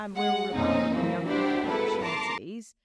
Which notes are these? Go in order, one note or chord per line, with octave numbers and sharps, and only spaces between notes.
G#3 F#5
F2 A#2 C4 C#4 D#4
E3 F#3 A3 A#3 C4
D4 E4 F#4 G4 C5
G#1 E4 A4 B4
A5 A#5 C6 D6